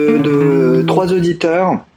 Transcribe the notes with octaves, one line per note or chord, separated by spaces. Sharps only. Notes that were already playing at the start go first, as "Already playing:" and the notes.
A#3
D3
D3
D#3
E3